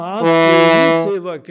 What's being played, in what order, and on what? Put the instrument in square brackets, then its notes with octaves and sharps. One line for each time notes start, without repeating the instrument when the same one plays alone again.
[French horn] E3